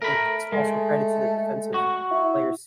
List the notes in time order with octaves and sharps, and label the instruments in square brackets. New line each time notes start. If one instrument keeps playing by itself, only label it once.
[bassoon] A3 [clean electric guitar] A#4 B5
[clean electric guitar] G#3 [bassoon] A3
[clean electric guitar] F#4
[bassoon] E4